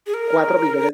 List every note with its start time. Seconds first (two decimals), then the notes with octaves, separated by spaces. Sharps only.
0.06 G#4
0.14 A#4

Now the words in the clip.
cuatro millones